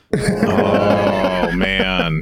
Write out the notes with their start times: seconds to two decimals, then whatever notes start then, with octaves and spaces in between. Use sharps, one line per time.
0.12 A#1 A2 F3 G#3